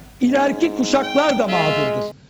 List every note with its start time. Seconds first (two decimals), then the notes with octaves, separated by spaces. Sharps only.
0.25 G#2
1.03 G5
1.48 G#3 F4 E5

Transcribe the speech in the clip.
ileriki kuşaklar da mağdurdur.